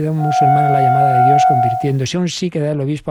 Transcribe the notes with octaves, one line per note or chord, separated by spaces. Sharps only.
F5 F#5